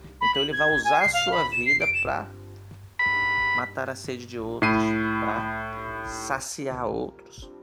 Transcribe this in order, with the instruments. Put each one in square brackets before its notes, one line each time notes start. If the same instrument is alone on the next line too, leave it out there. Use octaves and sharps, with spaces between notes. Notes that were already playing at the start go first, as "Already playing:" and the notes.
[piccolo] B5
F#7
G#6
G#5
C7
F5
B5
E7
C7
D7
E7
[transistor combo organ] B5
[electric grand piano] A2 E4 C7 D#7